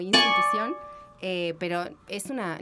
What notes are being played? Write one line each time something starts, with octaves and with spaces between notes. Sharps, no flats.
D5 G#5 C#6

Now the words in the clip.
institución. Eh, pero es una,